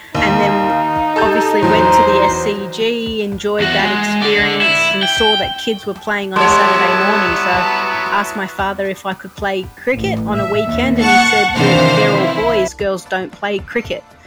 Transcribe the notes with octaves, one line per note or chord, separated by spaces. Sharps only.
D#2 D#4 F5
G4 A4 A5 G6
E2 F#3 C5 A#5
E2 F#4
G#3
D3 D5
E4
G5
F#3 G3 B3 E4 C#5 A5 C6
A1
E5
D#2
F#5 A5 C#6
C3 D#3 E3 D4 C5 F5
E4